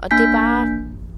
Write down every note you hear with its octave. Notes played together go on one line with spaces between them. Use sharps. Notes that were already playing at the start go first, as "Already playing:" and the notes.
A#3 D4 G#5 G6 B6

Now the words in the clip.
Og det er bare